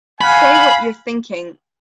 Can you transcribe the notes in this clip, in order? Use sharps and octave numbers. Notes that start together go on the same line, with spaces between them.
F5 F#5 G#5 B5